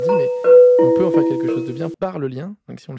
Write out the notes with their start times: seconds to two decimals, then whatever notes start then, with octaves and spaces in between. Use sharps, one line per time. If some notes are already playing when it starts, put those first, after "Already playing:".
Already playing: B4
0.09 A#5
0.44 B4
0.79 E4
1.14 E4
1.48 A#4